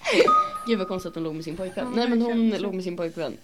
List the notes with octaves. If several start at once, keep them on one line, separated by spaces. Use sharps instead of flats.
D5 D#6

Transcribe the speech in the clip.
Gud vad konstigt att hon låg med sin pojkvän. Ja, Nej men hon låg med sin pojkvän.